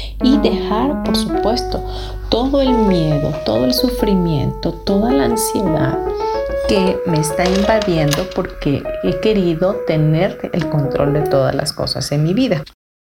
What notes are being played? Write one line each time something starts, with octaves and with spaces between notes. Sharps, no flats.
A3
G#3
F#3
G#3
A3
E4
F#4
A4
C#5
D#5
D#5
D#5
B4
A4
G#4
G#4
A4
D#4
E4
F#4
G#4
A4
C#5
C#5
C#5
A4
B4
A4
C#5
B4
C#5
D#5
D#5
C#5
D#5
C#5
B4
D#4
B3
G#4
F#4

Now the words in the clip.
Y dejar, por supuesto, todo el miedo, todo el sufrimiento, toda la ansiedad que me está invadiendo porque he querido tener el control de todas las cosas en mi vida.